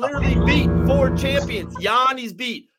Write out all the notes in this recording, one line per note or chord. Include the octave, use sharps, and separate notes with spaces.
A#1 E2